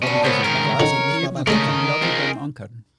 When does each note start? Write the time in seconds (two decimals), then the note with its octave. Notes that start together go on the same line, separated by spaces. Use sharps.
0.03 B2 F#3 C#4 D4
0.24 C#2 B3 A#4 C5 C#5
0.44 G#2 D#3 B3 C#4 A#4
0.80 D3 D#3 C#5
1.47 C#3 G#3 A3 C#4 A4 A#4 D#5
2.02 C4 F4 G#4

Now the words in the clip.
Habe ich da so Machen Gas manche nicht gegeben mal beim so, ja, wie beim Ankern.